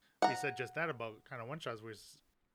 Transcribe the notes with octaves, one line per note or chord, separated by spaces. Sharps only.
F#5 A#5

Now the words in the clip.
we said just that about kind of one shots was